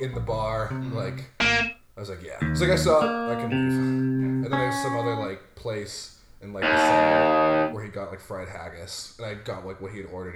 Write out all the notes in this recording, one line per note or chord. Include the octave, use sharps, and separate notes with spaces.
A#1
F#1
C3
G#1 A#3
D#2
A#3
C3
C#4
D#2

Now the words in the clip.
in the bar. Mm-hmm. Like I was like, yeah. It's like I saw it, I can leave. Yeah. And then there was some other like place in like the center Mm-hmm. where he got like fried haggis, and I got like what he had ordered.